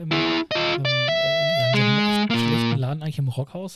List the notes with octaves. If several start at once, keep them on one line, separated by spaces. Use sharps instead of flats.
E4 G#4
F4 D#5
D5
E5
G#3
A#2 A#3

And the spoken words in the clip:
immer ähm, äh, ja, in so einem echt schlechten Laden eigentlich im Rockhaus.